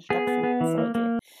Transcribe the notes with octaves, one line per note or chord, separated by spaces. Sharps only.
B3 G#4
B3
B3
E3
A#3
A#3